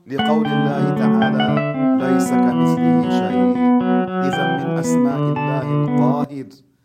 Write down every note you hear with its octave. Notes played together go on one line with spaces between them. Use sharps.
A3 F#5
D3 G5
F#3
A3
D3 G5
F#5
D3
E5
C4
F#3
B3
E3
B3
F#3
B3
B3
F#3
F#3
E3 G5
E3
B3
D3
D3 A5
D3
B3